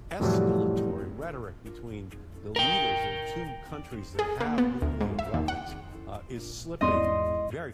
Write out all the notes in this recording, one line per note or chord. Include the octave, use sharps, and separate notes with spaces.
F2 A2 C3 E3 F#3 G3
A#4 G5
G#4
A#3
B3
D2
G#2
E5
D#2
F#5
G#1 E2 D5 D#5 C6